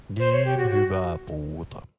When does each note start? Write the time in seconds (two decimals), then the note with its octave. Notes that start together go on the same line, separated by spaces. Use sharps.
0.19 C5
0.32 C#5
0.45 G4
0.57 F#4
0.70 F#4